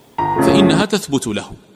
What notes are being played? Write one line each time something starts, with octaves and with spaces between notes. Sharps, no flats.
G1 A#5
F#2 C#3 F3 A3
G1